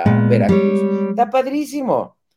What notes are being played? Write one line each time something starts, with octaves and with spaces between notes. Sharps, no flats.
A#2 G#3 B3
G3 C#5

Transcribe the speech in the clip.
a Veracruz. Está padrísimo,